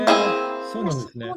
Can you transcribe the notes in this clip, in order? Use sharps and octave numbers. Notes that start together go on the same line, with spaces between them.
A#3 C4 E4 G#4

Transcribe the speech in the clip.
えーそうなんですねそう。